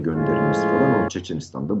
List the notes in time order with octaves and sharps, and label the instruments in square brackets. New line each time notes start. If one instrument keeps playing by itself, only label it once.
[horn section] A2 F3 G#3 C#4 F4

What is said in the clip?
gönderilmesi falan ama Çeçenistan'da